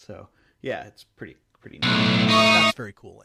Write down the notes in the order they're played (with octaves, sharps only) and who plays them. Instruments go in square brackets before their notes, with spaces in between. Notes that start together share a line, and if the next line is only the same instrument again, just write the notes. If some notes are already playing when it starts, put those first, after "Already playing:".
[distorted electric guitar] B1 [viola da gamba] A2 A3
[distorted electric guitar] D#4 [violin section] E5 C#6 D#6